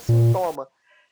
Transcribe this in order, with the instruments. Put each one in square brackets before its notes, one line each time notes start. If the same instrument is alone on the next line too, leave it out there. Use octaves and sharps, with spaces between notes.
[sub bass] A#2